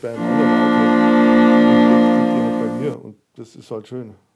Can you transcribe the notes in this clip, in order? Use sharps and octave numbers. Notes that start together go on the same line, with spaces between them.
F3 A#3 D4